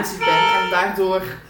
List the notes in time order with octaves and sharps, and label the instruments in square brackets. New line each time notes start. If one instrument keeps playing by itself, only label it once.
[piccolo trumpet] A4 [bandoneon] A#4 [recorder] A#5 [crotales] D7 F#7 G7